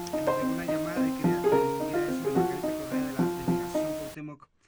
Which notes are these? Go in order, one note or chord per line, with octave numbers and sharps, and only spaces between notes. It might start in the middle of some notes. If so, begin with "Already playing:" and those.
Already playing: F3
D#4
C5
C4
D#4
C4
F3
G#4
C#3 A#4
D#4
F4
C4
G#4
F3 F#4
D#4
C4
F3
F3
D#4